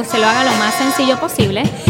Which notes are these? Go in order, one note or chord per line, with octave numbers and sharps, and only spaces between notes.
F4 F#4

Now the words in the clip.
usted lo haga lo más sencillo posible,